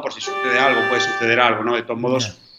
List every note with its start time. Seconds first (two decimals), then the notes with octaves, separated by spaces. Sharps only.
0.24 G4 D5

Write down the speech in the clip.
Por si sucede algo, puede suceder algo, ¿no? De todos modos,